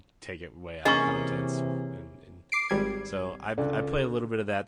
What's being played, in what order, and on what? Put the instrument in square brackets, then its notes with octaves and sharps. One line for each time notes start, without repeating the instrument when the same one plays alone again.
[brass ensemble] C3 E3 [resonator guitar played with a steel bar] A#3 C#4 G#4 [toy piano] D#5 C#6
[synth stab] D6 C7 D7
G#1 G3 G#6
[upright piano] C#2 D3 D5